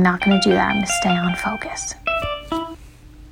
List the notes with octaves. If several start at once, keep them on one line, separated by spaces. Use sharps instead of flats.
G5
F5
G5
G5
F5
F5
F5
G5
E5
D5
E4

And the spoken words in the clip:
not going to do that. I'm going to stay on focus.